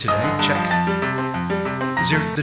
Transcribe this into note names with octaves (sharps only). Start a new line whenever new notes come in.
G1 D#5 D#6
D3
G2
F3
F2 A5 A6
G3
C3
C4
F2
G3
C3
C4
F2 A#5 A#6
A3